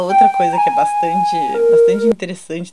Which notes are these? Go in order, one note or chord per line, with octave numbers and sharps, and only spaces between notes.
G5
A#5
G#5
A#4